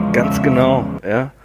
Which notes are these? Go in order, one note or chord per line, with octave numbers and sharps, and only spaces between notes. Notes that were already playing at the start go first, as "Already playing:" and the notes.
Already playing: E2 C#3 F3 G#3
E5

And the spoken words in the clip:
Ganz genau, ja.